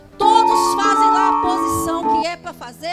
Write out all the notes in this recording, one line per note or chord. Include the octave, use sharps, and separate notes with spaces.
C#4 F4 A4 A5
A#5
C#6
D6
D4 A4 E6
A5
A#5
C#6
D6
C#4 E4 A4
C#6
A#3 D4 A4 A5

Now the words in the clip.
todos fazem lá a posição que é para fazer.